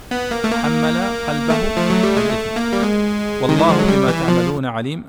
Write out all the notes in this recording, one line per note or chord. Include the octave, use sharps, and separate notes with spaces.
B3
A#3
A3
A#3
A3
F3
F#3
G3
G#3
A3
A#3
G3
G#3
D#3
E3
F3
F#3
G3
E3
F3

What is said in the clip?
حمل قلبه الإثم. والله بما تعملون عليم.